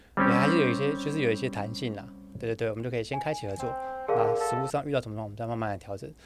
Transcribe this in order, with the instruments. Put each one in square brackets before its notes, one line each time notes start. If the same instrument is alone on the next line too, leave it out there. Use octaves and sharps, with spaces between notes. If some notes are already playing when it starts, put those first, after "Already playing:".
[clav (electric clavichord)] G3 C4 C#4 G4
[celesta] G#5
[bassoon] C4
[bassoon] D3 [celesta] G#4 A#4 F5
[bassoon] A4 [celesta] F5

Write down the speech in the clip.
也还是有一些就是有一些弹性啦。对对对，我们就可以先开启合作。那实务上遇到什么状况，我们再慢慢来调整。